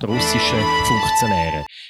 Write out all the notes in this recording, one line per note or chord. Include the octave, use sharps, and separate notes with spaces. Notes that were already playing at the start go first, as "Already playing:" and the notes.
E2 E3 A3 D4 B5
B5
A5